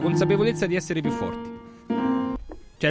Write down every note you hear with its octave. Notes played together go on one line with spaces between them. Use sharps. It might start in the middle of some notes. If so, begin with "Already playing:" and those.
D#3
F3
A#3
A#3
C4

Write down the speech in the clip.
consapevolezza di essere più forti. Cioè